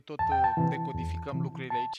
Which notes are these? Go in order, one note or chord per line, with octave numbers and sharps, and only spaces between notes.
E2 A5
G5
A5
C3 E3
E2
C3 E3
A5